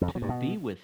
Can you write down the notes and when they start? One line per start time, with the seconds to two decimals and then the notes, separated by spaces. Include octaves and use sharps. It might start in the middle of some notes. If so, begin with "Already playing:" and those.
0.01 F2
0.08 C3
0.15 F#3
0.22 G2
0.29 B2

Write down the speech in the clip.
to be with